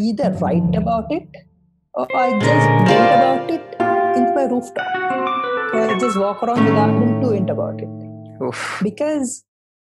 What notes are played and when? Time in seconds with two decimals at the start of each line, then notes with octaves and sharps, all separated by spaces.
0.23 F#3
0.35 G2
0.52 F3
0.65 D2
2.10 C5
2.40 A#2 D3 G#3 C#4 A#4
2.86 G3 F4 A#4 C5 D5
3.80 F4 G4
4.79 F#5
4.94 F#4
5.10 C4
5.27 D6
5.44 B4
5.57 A4
5.73 F#4
5.89 C#6
6.03 E6
6.56 A2 D#3 A3 C#4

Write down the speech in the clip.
either write about it or I just vent about it into my rooftop. Or I just walk around the garden to vent about it. Oof. Because